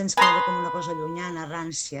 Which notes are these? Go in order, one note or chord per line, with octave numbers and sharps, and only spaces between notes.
B4 G#5 A#5 C6 D#6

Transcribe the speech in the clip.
ens quedava com una cosa llunyana, rància,